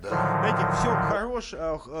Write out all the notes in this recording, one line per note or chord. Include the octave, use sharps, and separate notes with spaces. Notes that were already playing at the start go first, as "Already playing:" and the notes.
A2 D3 D#3 F3 F#3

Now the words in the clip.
Да. Знаете, все хорошее,